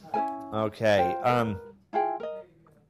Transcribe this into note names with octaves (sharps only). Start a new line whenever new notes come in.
C#4 E4 A#4 G#5
F4 C5 G5
A#4 B4
E4 F4 G#4 G5
A#4 D#5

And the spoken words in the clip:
Okay. Um, There you go.